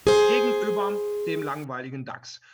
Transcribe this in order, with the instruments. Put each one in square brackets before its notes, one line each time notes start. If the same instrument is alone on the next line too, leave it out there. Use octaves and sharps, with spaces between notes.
[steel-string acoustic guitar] G#4 C5